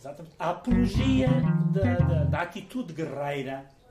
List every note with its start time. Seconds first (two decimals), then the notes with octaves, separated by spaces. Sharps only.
0.71 G1 F#3
0.94 C2 G#2 C4
1.27 C#3 E3 B3
1.43 D#3 F3
1.82 G2 B3
1.99 F2 C3 D#3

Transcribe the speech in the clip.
Exatamente. A apologia da, da, da atitude guerreira,